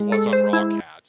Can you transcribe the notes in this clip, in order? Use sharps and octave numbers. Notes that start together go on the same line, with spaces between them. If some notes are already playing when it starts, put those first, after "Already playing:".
Already playing: G#3
A4
C5
E4